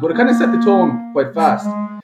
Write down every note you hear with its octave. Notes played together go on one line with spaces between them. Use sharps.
A#3
G#3
G#3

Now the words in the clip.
But it kind of set the tone quite fast.